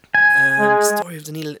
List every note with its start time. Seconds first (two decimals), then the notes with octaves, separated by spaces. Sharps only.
0.15 G#5
0.59 G#3